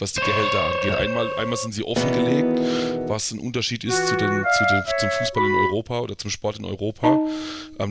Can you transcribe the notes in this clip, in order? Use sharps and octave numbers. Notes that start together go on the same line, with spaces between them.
C5 C#5
E2 B2 D#3 E3 B3
E3 F4 F#4
D5 E5 F5
C#5 E5
F#4 B5
D#4 D#5 A5 A#5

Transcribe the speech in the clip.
was die Gehälter angeht. Ja. Einmal, einmal sind sie offengelegt, was ein Unterschied ist zu den, zu den, zum Fußball in Europa oder zum Sport in Europa. Ähm,